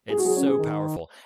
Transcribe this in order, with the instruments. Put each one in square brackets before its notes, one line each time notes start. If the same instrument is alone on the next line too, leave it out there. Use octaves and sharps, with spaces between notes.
[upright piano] G#4
F#4
[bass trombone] F#3 [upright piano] G#4
[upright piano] C#4
G#4
[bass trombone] D#3